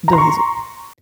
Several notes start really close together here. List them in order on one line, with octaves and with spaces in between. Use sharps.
A#5 C6 C#6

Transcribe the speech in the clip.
de réseau.